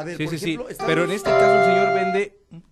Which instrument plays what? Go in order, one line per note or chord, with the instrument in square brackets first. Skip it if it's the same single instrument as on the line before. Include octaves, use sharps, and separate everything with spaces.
[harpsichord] G4
[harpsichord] C3 G3 C4 [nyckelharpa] F5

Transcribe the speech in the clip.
A ver, sí, sí, pero en este caso el señor vende